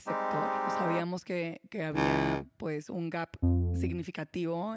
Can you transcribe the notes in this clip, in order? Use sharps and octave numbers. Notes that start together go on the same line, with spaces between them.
G3 G#3 C4 D#4 G4
C#2
F2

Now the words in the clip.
sector. Sabíamos que, que había pues un gap significativo